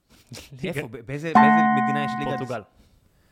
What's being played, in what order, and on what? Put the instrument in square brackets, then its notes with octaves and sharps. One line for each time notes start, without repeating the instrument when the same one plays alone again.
[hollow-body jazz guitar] A3 A5 [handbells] F#5 C6 A#6